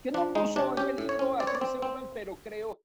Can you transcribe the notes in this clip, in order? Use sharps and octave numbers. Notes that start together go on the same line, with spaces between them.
F3 D4
G#3 D#4
C3 D4
C#4 G4
A2
C#5
C#4
C4 D5
C#5
D5
C4
C4